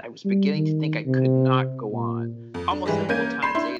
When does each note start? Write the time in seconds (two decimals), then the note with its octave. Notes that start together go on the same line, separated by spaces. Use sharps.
0.25 G3
0.55 D#3
1.06 C3
1.92 A#2
2.54 F2
2.71 D4
2.86 G#2 E3 G3 G#3
3.09 A#3 C#4 A#4 G6 G#6 D#7
3.42 B5 C6 C7 E7
3.55 D4 E4 C6